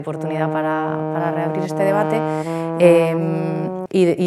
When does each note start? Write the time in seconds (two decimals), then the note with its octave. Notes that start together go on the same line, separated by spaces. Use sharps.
0.16 D#3
1.68 D#3
2.44 E3
2.82 E3
3.19 F#3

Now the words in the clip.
oportunidad para, para reabrir este debate. Em, y,